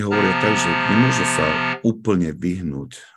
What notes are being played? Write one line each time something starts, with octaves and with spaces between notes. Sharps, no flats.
C3 F3 B3 A5 A#5 F6